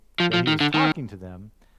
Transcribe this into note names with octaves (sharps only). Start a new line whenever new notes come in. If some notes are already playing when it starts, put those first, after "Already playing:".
F3
F3
D#3
D3
D#3